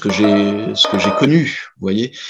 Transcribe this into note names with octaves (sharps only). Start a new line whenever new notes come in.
D5
E5
D#5
D5
D#5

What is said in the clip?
que j'ai, connu, vous voyez.